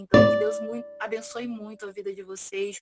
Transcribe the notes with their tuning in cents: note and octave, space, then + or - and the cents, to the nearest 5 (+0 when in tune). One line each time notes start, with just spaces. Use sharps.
D5 -5